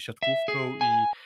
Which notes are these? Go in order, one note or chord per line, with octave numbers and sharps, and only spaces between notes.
E5
G#4
G#5